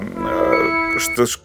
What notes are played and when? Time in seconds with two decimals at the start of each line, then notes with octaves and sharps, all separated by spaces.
0.17 E4
0.52 C#7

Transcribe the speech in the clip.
э, что